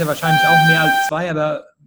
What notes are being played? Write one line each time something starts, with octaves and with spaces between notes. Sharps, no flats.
G5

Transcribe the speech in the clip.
ja wahrscheinlich auch mehr als zwei, aber